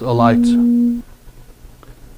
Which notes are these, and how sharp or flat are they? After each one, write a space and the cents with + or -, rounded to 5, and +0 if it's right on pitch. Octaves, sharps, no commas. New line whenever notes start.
A#3 +40